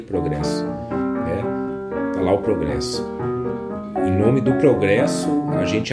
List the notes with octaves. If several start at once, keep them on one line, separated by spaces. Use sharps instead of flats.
D3
F3 A3 D4
A#2
G3 C4
A#2
G3 C4
G3
A#3 C#4
G3
A#3 C#4
B2
G3 A#3
B2
G3 A#3
G#3
C#4 F#4
G#3
C#4
F#4
D3
F3 A3 C4 D#4
D3
F3 A3 C4 D#4